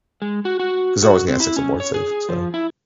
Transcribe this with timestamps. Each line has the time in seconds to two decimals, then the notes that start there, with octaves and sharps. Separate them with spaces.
0.22 G#3
0.45 F#4
0.59 F#4
1.03 F#4
1.28 C4
1.40 E4
1.56 C#4
1.80 C#5
1.94 G#4
2.29 F3
2.54 E4